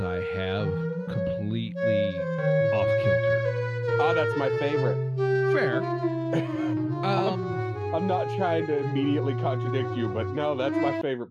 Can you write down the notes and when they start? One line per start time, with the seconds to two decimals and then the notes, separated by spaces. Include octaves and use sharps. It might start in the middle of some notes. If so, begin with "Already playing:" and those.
Already playing: A#4
0.60 D#3
0.67 E3
0.88 F3 B4
0.98 F#3
1.07 F3 C#5
1.75 C#5
2.09 C#5
2.17 E3 C5
2.38 D#3 C#5
2.60 A2
2.82 A2
2.97 B2
3.03 A#2
3.45 B4
3.82 B4
3.88 A#2 A#4
4.01 A#2
4.10 A2
4.31 B2 A4
4.53 B2
4.74 C3
5.17 G4
5.54 C#3
5.59 C3 G4
5.70 E4
5.80 F4
5.96 F4
6.03 E4
6.45 B2 D#4
6.55 B2
6.67 A#2
6.77 B2
6.88 C#3 F4
7.02 C3
7.16 B2 G4
7.30 A#2 F#4
7.43 A#2
7.52 A2
7.73 G2 G#4
7.95 A2
8.16 A#2
8.37 A2
8.59 B2
8.81 C3
8.96 G4
9.01 A#2 F#4
9.80 G#2
9.87 A2
10.08 G2
10.30 G#2
10.61 D#4
10.72 E4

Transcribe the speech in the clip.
I have completely off kilter. Ah, that's my favorite. Fair. Um. I'm not trying to immediately contradict you, but no, that's my favorite